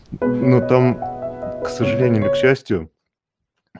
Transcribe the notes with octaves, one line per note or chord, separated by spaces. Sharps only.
B2 G#3 B3 B4
C#5
D#5
E5
F#5
E5
D#5
B4
C#3 G#3 B3 C#5
B4
C#5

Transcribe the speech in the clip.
Но там, к сожалению или к счастью,